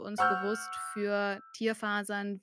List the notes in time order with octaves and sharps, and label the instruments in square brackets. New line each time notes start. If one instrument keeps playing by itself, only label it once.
[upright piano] F#5 C#6 E6 F6 G6